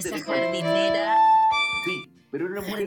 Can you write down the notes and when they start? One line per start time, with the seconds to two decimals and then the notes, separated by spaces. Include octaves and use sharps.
0.25 E4 C5
0.61 E4 D5
1.05 A5
1.52 D6